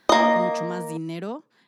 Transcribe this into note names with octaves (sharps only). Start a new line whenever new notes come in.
A#3 D#5